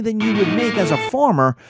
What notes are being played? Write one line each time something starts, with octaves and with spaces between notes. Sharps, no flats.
A2
A2 D#4
A#3
A2 A4
A4 A5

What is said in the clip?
than you would make as a farmer